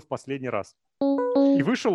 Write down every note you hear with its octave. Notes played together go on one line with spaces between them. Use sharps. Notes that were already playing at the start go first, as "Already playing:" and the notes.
C#4
B4
C#4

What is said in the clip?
в последний раз. И вышел